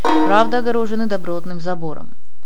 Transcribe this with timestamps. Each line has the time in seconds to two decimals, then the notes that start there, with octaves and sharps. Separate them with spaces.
0.05 D#4 F4 A#4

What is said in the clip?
правда огорожены добротным забором.